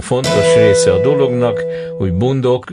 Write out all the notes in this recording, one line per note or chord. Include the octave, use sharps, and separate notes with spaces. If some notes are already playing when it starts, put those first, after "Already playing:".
E3 B4 E5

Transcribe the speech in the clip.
fontos része a dolognak, hogy bundok